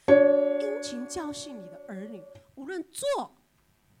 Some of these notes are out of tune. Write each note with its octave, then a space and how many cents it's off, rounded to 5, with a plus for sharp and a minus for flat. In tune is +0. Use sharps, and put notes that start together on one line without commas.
D4 -25 F#4 +0 C#5 +0